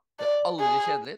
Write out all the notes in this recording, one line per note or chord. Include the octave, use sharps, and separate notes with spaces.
D5
G#4